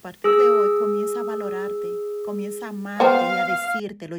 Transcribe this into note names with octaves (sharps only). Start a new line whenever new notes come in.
G#4 E6
B3 C5 F5 G5